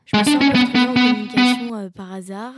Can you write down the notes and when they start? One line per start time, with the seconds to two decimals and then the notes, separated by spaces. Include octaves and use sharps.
0.14 G#3
0.27 D4
0.41 C#4
0.55 B3
0.75 B3
0.96 B3
1.38 B3